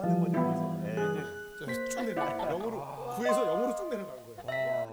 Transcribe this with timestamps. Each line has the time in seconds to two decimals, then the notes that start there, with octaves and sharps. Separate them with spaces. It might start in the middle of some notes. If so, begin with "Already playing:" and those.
0.04 E3 F3 G3
0.34 B3 E4
0.97 G#4 F#6
1.67 A#3 C5 B6
2.17 E4 D5 F#5
3.25 D#5 C6
4.48 E5 B6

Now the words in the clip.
하는 거죠 거기서. 예. 이제 저쭉 내려간 거예요. 영으로 구에서 영으로 쭉 내려간 거예요. 야,